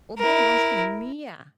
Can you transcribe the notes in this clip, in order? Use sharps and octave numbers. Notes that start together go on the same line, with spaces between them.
E4 A#4